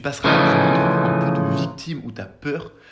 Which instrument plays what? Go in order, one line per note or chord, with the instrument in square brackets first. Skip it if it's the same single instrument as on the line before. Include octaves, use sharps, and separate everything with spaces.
[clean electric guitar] C#3 E3 F3 A3 C#4 D#4